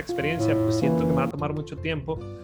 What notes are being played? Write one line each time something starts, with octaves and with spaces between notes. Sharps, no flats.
F4
A2
E3 A#3 C#4 E4